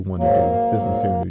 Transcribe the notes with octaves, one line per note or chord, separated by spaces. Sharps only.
G#2 F#3 A#3
G#2 F#3